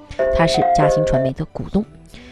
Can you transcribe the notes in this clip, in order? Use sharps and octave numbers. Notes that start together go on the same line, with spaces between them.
G4 C5 E5
E5
F#5
F5
G4 C5 D#5
E5